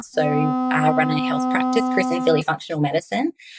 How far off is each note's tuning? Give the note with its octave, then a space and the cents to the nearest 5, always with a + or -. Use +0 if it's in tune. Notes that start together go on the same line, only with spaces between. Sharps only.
C4 -45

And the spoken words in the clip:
So I run a health practice, Chris and Filly Functional Medicine,